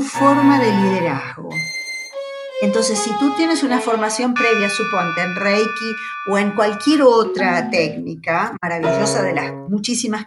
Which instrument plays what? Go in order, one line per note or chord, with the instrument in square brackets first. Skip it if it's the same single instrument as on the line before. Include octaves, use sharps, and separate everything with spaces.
[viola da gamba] B2 [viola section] B4 C#5 A5 [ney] A#5
[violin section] C7
C#5
C5
G#4
A3
[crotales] D6 F#6 A6 D7 D#7
[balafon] F#4
B3
A3
D5
[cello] C#3 [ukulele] A#4 B4 E5